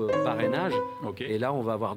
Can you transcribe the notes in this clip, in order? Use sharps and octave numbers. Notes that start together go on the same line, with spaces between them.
C5
D#3 C#5
C3 C5
B4